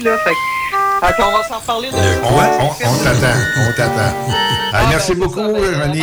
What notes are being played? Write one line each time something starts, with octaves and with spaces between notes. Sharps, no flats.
D#5
C6
G4
E5
E3 C4 D#4 G4 C5
A3 D4 F#4
D#3 E3 G#3 B3 D4 D#4
F#6 A6 A#6
A#2 G3 G4
G3 A4 A#4 A#5 F#6 G6